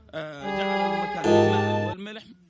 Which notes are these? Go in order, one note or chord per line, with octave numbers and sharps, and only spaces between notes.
G3 G#4
G#2 F4 G4 A#4 D#5 A5